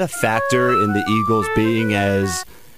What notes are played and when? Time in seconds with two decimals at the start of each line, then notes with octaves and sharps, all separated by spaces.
0.13 F5
0.32 C#5
0.68 E6
0.89 F#5
1.06 D6
1.42 A4
1.64 C5
1.78 B4
2.22 F#4